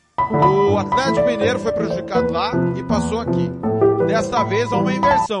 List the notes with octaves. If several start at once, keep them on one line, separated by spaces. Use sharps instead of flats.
B5
D3 A3
B5
G2
B5
E3 A3
D5
G2 C5
D5
E3 A3
C5
E2 B4
C3 F3
E2
C3 F3
A2 A4
G4
E3 G3 B4
C5
A2 B5
E3 G3
B5
A5